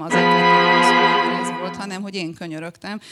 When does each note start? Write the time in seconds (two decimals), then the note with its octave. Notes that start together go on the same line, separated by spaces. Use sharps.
0.11 F3 B3 G#4 B5